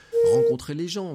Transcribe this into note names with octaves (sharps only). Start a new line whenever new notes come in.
A#4